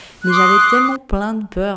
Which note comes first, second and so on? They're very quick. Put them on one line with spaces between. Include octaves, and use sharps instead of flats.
F#6 C6 D6 D#6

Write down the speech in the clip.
mais j'avais tellement plein de peur.